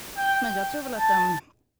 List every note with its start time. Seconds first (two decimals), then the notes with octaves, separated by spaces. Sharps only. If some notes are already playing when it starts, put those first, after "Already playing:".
0.18 G5
0.98 A5